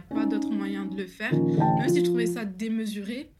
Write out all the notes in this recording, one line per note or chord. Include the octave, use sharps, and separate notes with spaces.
C#4 D#4
A#2 D#3 F3 C#4
A1 D2 A2 G5 A5
F3 F4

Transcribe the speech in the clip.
pas d'autre moyen de le faire. Même si je trouvais ça démesuré,